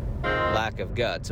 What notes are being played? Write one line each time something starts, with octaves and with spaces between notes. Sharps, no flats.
G#2 D#3 G#3 C4 F4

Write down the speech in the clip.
lack of guts.